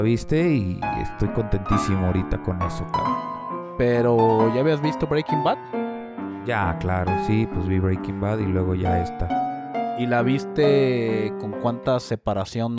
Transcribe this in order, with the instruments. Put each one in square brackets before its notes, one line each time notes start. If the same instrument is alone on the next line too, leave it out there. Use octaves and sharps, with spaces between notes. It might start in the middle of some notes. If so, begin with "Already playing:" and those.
Already playing: [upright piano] F3
F3
G#2 G#5
G#3
D#6
D2 D6
D2
E3 C#6
B5
B3 C6
F3
E2
A5
A#5
G#3 B5
C4 A#5
B2 A5
A#3
G2
E3
G3 G#5
G2
G2
D3
A#3 F#5
C#3 F#5
A#3 F5
G3
G3 D#5
G3
C4